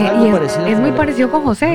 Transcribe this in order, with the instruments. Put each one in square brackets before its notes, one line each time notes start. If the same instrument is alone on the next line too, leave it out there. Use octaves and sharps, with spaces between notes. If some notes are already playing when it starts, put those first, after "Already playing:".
Already playing: [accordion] G#3 [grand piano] A#3 F#4
[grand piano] D#4
[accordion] F#3 [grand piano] G#3
[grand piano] G#3
G#3